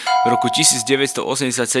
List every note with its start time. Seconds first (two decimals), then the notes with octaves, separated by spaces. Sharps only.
0.07 F5 F#5 B5 F6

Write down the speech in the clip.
v roku 1987